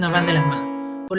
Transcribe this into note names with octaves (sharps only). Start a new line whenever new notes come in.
E3
C#4
A#3
E4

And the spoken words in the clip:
nos van de las manos. Por